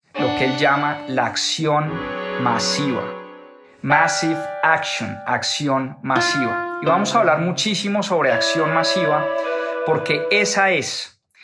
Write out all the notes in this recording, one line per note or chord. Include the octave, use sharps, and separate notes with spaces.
D4 F#5
F#3 C4 D4 G#4 B4 C#5
D5 G5 G#5 F6 F#6 B6
F4
C#3 E4 C5
E4 C#5 D5
B4